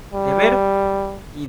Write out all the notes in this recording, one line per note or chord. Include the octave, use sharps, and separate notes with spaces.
G3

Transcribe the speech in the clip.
de ver y